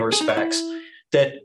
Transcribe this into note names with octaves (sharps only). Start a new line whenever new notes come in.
G#4
D#4
C#5
E4